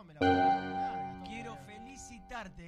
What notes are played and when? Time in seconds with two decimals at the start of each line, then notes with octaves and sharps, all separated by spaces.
0.21 F#2 G5 F#6 C7